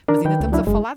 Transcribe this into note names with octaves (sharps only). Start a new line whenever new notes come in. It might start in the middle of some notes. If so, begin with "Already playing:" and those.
D4 A#4
D#3 B4 G5
C#2
F#3 D4 E4
F#1 G#3